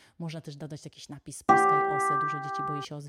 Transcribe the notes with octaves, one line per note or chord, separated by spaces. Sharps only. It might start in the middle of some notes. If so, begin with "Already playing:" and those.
G4